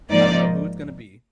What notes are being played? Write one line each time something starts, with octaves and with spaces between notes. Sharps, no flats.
G#2 F3 A#3 D#4 D5